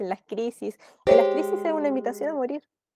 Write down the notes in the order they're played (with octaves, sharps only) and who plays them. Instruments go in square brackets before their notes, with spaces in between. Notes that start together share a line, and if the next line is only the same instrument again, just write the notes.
[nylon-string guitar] G#3 G4 [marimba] C5 C#5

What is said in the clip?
en las crisis. En las crisis es una invitación a morir.